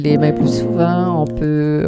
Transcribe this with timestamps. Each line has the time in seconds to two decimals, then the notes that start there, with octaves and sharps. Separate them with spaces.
0.07 G#2 F3 A#3
0.40 A#2 G#3 C4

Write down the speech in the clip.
les mains plus souvent, on peut,